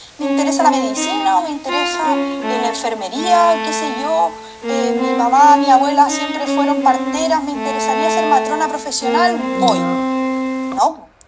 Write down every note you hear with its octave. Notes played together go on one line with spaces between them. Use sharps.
C#4
C4
D#4
F4
C#4
A3
A3
A#3
C4
C#4
D#4
C#4
C4
A3
A#3
C4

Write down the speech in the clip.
Me interesa la medicina o me interesa eh, la enfermería, qué sé yo. Eh, mi mamá, mi abuela siempre fueron parteras, me interesaría ser matrona profesional. Voy. No. No,